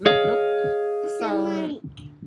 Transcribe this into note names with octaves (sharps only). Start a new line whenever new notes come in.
G#4 C#5 D#5 F5